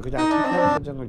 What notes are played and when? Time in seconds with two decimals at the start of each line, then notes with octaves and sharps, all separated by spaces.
0.17 D#4
0.31 D4
0.45 C4
0.59 D4